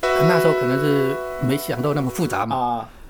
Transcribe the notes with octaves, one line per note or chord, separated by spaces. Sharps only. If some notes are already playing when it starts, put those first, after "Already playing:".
F#4 B4 E5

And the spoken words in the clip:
那时候可能是没想到那么复杂嘛，啊